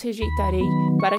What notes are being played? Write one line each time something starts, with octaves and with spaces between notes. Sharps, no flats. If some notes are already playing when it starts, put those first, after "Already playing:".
D#2 B5
D#3 F#3 B3 B5
C#6